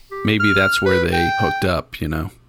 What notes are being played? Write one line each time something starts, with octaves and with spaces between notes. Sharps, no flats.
G4
F6
B4
G5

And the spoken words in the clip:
Maybe that's where they hooked up, you know.